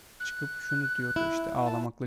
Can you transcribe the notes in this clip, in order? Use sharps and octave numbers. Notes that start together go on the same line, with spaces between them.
F#6
E4
A5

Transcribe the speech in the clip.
çıkıp şunu diyordu işte ağlamaklı